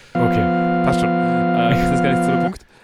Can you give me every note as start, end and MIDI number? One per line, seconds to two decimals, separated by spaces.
0.15 2.47 53
0.15 2.47 59
0.15 2.47 77